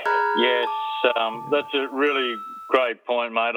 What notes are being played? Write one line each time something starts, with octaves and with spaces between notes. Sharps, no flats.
G#4 A#5 B5 F6 F#6 G#6
A5 D6
E6